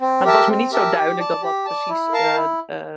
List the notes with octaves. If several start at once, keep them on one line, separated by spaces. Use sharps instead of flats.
C4
G4 A#4 E5 A5
C4
G4 A#4 E5 A5
G4
D5 A5
G4
D5 A5
E4
A#4 F5 A5
E4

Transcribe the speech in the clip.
Maar het was me niet zo duidelijk dat dat precies uh,